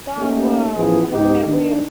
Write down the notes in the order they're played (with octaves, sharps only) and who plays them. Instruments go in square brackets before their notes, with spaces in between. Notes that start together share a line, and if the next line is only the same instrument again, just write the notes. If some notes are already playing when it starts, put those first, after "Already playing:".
[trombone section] A3 A#3 C#4 D#4 G4
A1 E3 F3 B3 E4 G#4
C#2 G#2 D#4 G4
D#3 D4